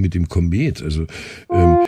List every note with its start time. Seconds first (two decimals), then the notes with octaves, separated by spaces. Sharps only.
1.50 F4